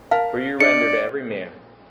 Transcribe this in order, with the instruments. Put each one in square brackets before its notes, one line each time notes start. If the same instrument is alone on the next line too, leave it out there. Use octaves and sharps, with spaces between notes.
[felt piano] A#4 A5 F6 [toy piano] F5
[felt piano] D4 D#5 [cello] D5 [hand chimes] C#7